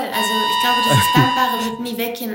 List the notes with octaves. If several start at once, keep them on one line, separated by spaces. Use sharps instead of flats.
A#5 B5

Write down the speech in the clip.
also ich glaube, dieses Dankbare wird nie weggehen.